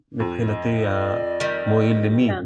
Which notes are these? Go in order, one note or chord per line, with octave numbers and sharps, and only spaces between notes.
F2
D#5
D5
D#3 G3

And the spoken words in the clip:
מבחינתי המועיל למי? כן.